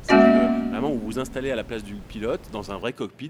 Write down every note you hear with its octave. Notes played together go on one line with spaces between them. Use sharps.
G#3 A#3 B3 C#4 F#4 D#5